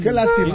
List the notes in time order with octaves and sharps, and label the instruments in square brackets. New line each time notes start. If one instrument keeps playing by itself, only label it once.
[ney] A#4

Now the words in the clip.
Qué lástima.